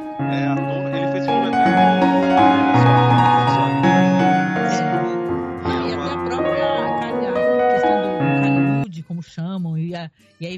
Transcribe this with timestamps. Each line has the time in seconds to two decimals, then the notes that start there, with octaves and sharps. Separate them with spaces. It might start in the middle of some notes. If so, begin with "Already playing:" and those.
Already playing: D#4 G#5
0.19 C#3
0.56 C#4
0.93 C#4
1.28 A#3 G#5
1.53 F#5
1.65 F#3 F#5
1.77 G#5
2.01 C#4 A#5
2.23 F5
2.30 F#5
2.37 G#2 G#5
2.74 B2 A#5
2.86 G#5
2.97 A#5
3.10 B2 G#5
3.18 A#5
3.26 G#5
3.47 C#3 A#5
3.83 F#3 G#5
4.19 D#3 F#5
4.56 A#3 F5
4.92 F3
5.29 F2
5.65 F2
6.02 F3
6.38 D#3 D#5
6.45 C#5
6.52 D#5
6.62 G#5
6.75 A#3 A#5
6.87 G#5
7.11 B3 A#4
7.35 D#5
7.47 B3
7.59 F#5
7.77 F#5
7.83 D#4 G#5
8.20 C#3
8.56 C#3